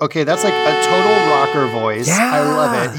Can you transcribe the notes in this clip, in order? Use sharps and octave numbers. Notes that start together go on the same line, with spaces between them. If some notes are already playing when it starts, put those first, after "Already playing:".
F#4 A4